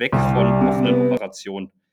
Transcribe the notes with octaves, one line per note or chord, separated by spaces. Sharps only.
C2
G3
C3
B3